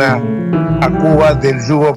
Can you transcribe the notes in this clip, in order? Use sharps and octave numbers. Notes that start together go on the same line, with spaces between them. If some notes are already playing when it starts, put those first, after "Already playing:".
Already playing: C#3
A#2
A3
F3
D#3 E3
A#1
F#3
D#3 G3
C2
C2